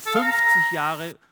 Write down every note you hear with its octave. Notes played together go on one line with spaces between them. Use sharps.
A4
F5
A#5